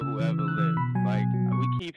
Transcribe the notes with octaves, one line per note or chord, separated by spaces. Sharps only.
C#3 E6
E3
C#3 E6
F#6
E3 E6
B2 B5
F#3 G#5
B2
F#3
B2 C#6